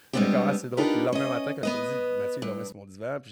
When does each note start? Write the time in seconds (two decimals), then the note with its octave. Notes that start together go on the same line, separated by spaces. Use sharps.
0.13 G3 G#3 B3 C4 D4 G4
0.77 D4 D#4 F4 G4 A#4 B4
1.12 C#4 D#5
1.63 B3 B4 D#5
2.42 G2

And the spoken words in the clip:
C'était quand même assez drôle. Puis le lendemain matin, quand je te dis, Mathieu, il dormait sur mon divan, puis